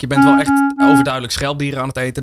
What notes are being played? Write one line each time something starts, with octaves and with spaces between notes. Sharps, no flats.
C#4
C#4
C#4